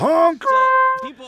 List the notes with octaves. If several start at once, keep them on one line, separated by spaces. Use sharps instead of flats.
C5